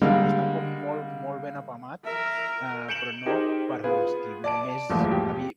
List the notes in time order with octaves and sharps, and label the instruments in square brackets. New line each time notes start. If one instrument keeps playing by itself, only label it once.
[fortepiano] D3 G3 G#3 A#3
[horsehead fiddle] A#4 [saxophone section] E5
[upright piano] G6 C#7 D7 E7 F#7
D#4 G4 G#4 A#4 C5
B3 F4 G#4 B4
D5 A5 D7
F#1 E2 G#2 F3 A3 A#3
G4